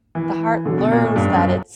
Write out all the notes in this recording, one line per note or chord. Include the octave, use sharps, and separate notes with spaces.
E3
D3
B2
A#2
A2
G2
F#2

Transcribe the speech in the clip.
The heart learns that it's